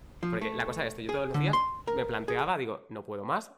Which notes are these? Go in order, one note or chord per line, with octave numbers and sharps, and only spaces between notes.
F3
A3
G#4
D3
C6
A#4
G#4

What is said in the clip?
Porque la cosa es esto, yo todos los días me planteaba, digo, no puedo más,